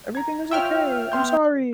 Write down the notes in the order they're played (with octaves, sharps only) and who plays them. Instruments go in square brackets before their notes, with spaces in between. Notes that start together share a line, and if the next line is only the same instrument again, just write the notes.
[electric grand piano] A#5 G#6
[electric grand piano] F4 C#5 [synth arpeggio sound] E5 G5 F6
[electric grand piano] B3 C6 G6